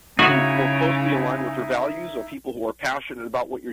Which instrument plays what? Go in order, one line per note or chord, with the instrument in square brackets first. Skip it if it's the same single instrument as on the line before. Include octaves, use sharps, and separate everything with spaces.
[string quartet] C#3 [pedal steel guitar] D#4 E4 C#5 [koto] F#4 [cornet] G#5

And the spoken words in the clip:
who more closely align with your values, or people who are passionate about what you're